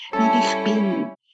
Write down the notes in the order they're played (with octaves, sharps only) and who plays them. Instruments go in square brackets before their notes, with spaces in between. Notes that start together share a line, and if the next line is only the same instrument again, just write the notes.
[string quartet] G3 C#4 E4 [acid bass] A4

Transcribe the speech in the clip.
wie ich bin.